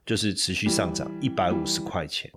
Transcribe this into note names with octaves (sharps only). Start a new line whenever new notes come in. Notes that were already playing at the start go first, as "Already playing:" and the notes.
E3 G3
E3 G3